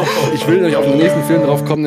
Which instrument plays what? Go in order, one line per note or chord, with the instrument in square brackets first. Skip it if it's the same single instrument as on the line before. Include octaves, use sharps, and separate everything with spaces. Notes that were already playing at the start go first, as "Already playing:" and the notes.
Already playing: [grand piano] A3
A4
[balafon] A#4
[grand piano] A3
[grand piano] D3 [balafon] C#5
[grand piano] D4 [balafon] D5
[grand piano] D3 [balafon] C#5